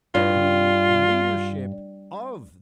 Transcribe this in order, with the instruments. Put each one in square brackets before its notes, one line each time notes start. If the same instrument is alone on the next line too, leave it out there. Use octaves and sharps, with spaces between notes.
[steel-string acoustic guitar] G2 [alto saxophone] F4